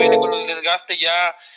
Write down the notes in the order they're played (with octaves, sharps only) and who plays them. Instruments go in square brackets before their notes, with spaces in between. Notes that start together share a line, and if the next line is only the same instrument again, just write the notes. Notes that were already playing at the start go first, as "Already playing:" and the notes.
Already playing: [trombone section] C#3 E3 A#3 A4